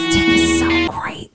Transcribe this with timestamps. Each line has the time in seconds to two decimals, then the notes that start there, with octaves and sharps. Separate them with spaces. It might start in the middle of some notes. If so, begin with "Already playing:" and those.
Already playing: E3 F#4
0.27 E2
0.70 F4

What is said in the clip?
dick is so great.